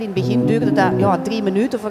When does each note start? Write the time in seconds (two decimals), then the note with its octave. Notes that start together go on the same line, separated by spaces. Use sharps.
0.16 C3
0.22 B2 B3
0.42 D3
0.62 C3 D#4
0.72 C#3
0.81 B2 F#3
0.92 B2
1.01 A2 C4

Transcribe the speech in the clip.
In het begin duurde dat ja, drie minuten voor